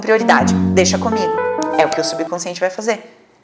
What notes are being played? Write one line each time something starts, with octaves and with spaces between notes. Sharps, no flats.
A#3
F#2
A4
B4
D#4
G5
E5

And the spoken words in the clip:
prioridade. Deixa comigo. É o que o subconsciente vai fazer.